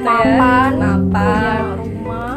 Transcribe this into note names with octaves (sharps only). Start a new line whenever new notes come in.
G#2 C4
F#2 C#3
F2 C#3 A#3
G#2